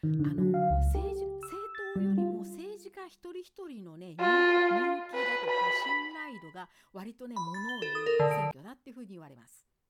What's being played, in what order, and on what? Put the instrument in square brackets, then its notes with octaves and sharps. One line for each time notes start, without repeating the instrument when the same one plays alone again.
[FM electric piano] D#3
D3
F#3
F5
C#2
G4
E6
A6
G3
F4
[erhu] F4
B4
B5
[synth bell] B5
A6
G7
A4
D#6
A#4
D3
D7